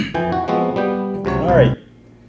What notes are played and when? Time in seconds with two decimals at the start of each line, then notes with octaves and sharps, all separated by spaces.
0.14 F2 E3 G5 G#5
0.32 F#4
0.48 F3 G#3 B3 C4 F#4
0.76 G3 B3 G5
1.25 C#2 C3 F#3 C#5
1.48 C2 B2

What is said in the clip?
All right.